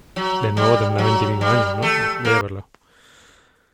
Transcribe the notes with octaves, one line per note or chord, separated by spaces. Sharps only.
F#3
G3
F#3
G3
A3
A#3